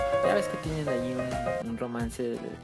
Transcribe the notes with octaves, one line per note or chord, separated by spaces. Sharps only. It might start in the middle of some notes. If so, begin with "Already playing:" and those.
Already playing: C#5 F5
C#5
C5 D#5
C5 D#5
D#5
F5
C5 D#5